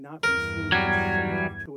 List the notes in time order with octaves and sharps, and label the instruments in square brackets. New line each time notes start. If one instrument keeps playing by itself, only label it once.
[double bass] E2 G2 [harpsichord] A#4
[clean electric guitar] F#3 G3 [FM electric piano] G#6